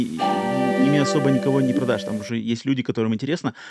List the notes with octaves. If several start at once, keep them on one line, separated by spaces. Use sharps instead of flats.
G3 D4 F4 G4 B4 D5 G5 A#5